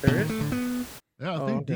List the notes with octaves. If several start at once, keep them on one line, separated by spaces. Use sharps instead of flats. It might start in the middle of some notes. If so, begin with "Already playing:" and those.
B2
D#3
A3
D3
B3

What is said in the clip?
There being is? done. Yeah, I Oh, think okay.